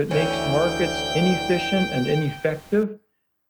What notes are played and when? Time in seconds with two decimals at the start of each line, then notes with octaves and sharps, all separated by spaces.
0.11 D2 E3 C#4 G5